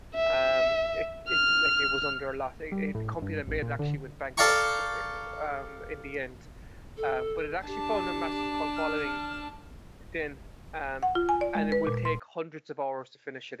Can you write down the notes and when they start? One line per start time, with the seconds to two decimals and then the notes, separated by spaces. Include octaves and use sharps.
0.15 E5
1.28 F6
2.72 G3
2.95 A2
3.22 G2
3.48 A1
3.62 A#2
3.79 D3
4.37 A4 D5 F5 G5 A#5 C#6
6.97 A4
7.67 D4 G4 A5
8.76 F6
11.03 F#5
11.15 F4
11.29 G#5
11.41 D5
11.55 G#3
11.72 B4
11.87 A#2
12.05 C6